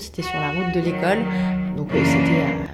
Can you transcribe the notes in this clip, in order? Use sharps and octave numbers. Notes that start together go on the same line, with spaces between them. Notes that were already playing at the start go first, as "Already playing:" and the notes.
F#4
D#3 F#3
F#2 C#3 E3 A#3 C#4 D4